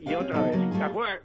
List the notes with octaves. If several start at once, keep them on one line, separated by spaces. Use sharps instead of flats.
A3 G4 B4 D5 F5 G5
C4 C#4
C3 E3 F#3 B3 D#4 A4
C#3 F#3 A#3 D#4
G3 A3 C#4 F4 G#4